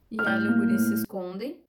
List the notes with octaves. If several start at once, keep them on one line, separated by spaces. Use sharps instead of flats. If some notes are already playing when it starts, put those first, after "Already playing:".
F6
A2 G6
A#3
A2